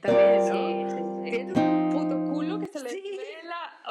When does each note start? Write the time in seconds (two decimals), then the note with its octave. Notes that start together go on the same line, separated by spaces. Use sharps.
0.08 G3 C4 F4 A#4 D5
1.55 F3 C4 D#4